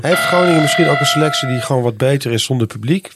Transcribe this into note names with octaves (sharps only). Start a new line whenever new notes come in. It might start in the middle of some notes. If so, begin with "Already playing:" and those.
E5 F5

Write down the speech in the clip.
Heeft Groningen misschien ook een selectie die gewoon wat beter is zonder publiek?